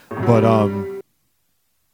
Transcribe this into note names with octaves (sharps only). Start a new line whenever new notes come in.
A2
F2
F#3
C3
G3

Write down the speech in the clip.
But um,